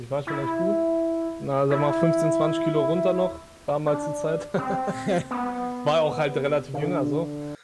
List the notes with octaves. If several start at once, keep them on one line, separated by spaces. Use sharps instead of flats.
E4
E4
D4
C4
B3
D3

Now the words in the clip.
Ich war schon echt gut. Na, sag mal 15, 20 Kilo runter noch, damals die Zeit. war auch halt relativ jünger so.